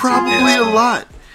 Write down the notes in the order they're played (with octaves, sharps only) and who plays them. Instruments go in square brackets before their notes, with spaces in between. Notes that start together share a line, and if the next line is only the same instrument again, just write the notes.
[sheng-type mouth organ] F4 G#4
[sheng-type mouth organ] G#4 [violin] D#6
[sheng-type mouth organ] C#5 E5 G#5